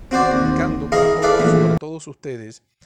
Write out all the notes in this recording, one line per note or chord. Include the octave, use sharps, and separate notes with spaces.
C4 F#4 C5 D5
D#2
E4 G#4 A#4 D#5 F5
G#4 A4 B4 D5 E5 F5
A#1 E3 A3